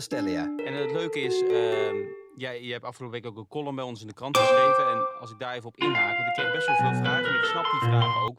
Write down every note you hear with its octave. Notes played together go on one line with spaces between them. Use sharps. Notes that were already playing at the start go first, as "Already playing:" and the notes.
D4
A#4
A4
F#4
A4
G4
C5 G5 D6
F4
F5
B4
G#5
B1
B4
A#4
A4
C6
A#2
C6